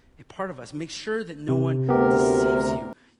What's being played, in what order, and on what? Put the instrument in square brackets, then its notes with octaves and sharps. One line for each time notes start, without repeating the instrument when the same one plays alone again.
[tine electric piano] C3
[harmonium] D2 C3 A#4 [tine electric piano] B3 G4